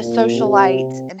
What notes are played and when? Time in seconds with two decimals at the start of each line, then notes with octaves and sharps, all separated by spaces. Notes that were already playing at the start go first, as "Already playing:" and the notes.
Already playing: A#2
0.33 C3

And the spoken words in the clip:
socialite and